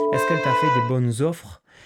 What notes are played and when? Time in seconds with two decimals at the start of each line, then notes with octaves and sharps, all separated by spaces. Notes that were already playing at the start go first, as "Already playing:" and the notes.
Already playing: D4 A4 E5 B5
0.15 C5
0.44 B4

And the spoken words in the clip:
Est-ce qu'elle t'a fait des bonnes offres?